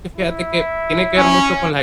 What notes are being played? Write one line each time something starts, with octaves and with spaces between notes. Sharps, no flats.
E4
C#4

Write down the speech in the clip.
que fíjate que tiene que ver mucho con las